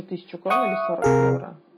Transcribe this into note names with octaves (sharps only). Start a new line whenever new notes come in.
E5 F#5 C#6 D#6
C3 G#4 A#4 F5